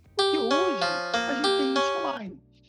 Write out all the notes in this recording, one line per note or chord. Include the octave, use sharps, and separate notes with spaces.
G4
C#4
F3
A#3
G4
C#4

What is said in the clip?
Porque hoje a gente tem isso online.